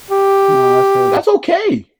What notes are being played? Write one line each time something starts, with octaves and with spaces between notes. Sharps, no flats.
G4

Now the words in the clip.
No, that's terrible. That's okay.